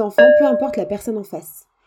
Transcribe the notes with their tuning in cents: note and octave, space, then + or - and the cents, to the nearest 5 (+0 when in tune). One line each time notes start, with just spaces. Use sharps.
D5 +30